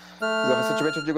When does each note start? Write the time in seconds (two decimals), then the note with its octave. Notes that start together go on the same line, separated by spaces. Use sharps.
0.21 A3 F6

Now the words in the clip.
Recentemente eu digo